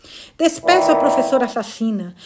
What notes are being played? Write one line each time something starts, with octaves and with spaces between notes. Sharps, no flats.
A#2 D#3 E3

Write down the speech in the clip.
Despeça a professora assassina.